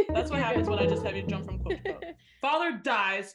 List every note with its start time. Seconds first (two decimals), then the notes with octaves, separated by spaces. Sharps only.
0.09 D#2 D#4
0.32 C#3 E3
0.56 F#2 E4
0.67 G#4
0.80 E3 G#3 B4
0.91 A4
1.04 F#2
1.27 E3 G#3
1.51 B1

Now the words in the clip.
That's what happens when I just have you jump from quote to quote. Father dies.